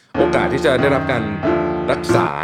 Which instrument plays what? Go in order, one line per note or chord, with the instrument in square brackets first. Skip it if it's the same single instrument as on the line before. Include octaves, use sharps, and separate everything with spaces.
[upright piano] D#2 D3 F3
F#2 D#3
D#2 D3 F3 E5
A#2 F3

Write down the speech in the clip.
โอกาสที่จะได้รับการรักษา